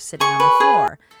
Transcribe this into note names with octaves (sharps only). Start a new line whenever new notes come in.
G#4 C#6
B4
G#4